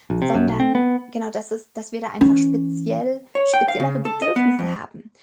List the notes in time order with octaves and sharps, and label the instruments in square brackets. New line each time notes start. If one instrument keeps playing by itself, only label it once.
[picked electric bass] A#1
C3
F#2
B1
C4
B3
[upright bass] E3 C#4
[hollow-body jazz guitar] C#5
G5
F5
C#3
A4
D#5
B3
F2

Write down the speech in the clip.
sondern genau, das ist, dass wir da einfach speziell, speziellere Bedürfnisse haben.